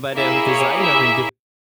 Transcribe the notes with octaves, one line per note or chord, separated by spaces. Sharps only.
A#3 E4 G#4 E5
C#5
E5